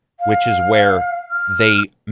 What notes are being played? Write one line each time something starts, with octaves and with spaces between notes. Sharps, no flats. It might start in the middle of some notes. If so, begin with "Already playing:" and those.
F5
F6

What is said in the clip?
which is where they